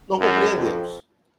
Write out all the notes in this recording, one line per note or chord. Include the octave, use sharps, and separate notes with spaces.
F#2
F2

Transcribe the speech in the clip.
Não compreendemos.